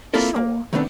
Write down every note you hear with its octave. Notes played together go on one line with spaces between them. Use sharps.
A#3 C4 E4 F4 A4 A#4
A#3
D#3 A3 B3 C4 D4